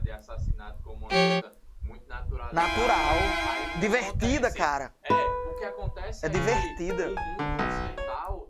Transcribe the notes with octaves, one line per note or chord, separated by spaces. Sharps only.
F3 G4 C#5
E4 F4 F5 G5 G#5 C6
B4
C#3
A5
A#4
G#5
D3
B1
C#5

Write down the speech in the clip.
de assassinato como uma coisa muito naturalizada. natural, Aí, que divertida, acontece- cara. É, o que acontece É é, divertida. que o mundo ocidental,